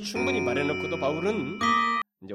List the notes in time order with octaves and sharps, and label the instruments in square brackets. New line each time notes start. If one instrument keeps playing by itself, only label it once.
[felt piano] F#2 F#3 [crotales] D7 D#7
[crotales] E6
[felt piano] A#3 [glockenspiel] D6 B6 [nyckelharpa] D#6 [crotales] A#6 G7